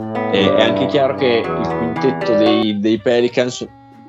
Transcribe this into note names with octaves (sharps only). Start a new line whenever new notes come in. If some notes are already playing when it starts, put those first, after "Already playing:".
Already playing: A2
B3
G2 D3
E4
G2 C#3
C#4
E2 F#3
B3
E2 E3
G3
F#4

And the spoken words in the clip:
e è anche chiaro che il quintetto dei, dei Pelicans